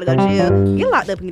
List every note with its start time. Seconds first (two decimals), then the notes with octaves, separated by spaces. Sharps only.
0.08 C3
0.18 G3
0.29 G2
0.39 F3
0.50 G2